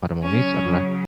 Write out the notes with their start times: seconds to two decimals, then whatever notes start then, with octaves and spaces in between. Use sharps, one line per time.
0.22 C#3 F#3 C#4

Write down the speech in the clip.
harmonis adalah